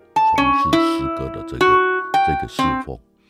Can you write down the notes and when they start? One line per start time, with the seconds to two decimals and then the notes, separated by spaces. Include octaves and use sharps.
0.16 A5
0.38 C#4
0.73 E4
1.61 F#4
2.14 G5
2.59 C4